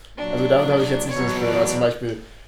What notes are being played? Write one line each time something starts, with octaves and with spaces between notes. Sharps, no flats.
A#2 F#3 D4
E2 B2 F#3 C#5
D5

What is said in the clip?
Also damit habe ich jetzt nicht so das Problem, weil zum Beispiel,